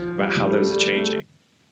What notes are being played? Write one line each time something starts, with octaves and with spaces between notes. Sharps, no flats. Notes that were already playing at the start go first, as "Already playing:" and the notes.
Already playing: F3
G3
G3
A3
G3
A3